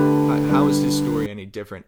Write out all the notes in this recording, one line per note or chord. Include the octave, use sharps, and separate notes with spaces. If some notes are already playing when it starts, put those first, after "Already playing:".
Already playing: D3 A3 D4 G4 B4
D3 G3 D4 B4